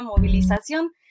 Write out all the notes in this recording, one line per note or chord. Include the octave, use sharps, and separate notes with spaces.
F#3